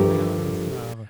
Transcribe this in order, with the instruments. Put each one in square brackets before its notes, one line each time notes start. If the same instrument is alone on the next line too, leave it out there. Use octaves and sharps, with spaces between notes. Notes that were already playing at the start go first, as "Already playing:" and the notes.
Already playing: [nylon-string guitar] G2 F3 A3 G4 A#4